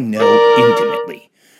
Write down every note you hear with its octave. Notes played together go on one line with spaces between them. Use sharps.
A#4 D5